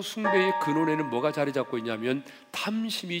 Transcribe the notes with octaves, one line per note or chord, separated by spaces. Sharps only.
D5 G#5 A#5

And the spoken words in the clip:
숭배의 근원에는 뭐가 자리 잡고 있냐면 탐심이